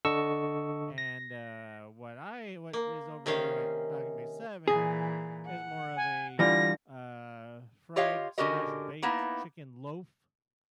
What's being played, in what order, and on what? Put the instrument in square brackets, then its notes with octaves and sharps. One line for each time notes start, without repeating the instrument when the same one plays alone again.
[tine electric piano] D3 A4 D#5 C#6 E6
A#6
[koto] A#3
C3 D#3 C#4 F5
[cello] A#2 E3 [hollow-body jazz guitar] G#4
[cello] F#5
[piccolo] G#5
[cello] D3 [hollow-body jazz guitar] E3 G3 F4 [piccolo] A#6
[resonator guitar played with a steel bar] F4 G4 C#5 D#5 F5
D3 C#4 F#4 G4 A#4 D#5
A#3 B3 D#4 E4